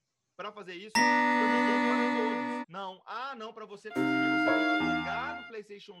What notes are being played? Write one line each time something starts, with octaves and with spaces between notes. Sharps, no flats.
B3 D4 A#5 A#6 B6
C3 D#4 F5
E4 A#4 C#5
E2